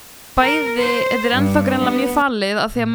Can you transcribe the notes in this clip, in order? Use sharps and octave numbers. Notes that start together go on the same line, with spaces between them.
A#4
C5
G2
B3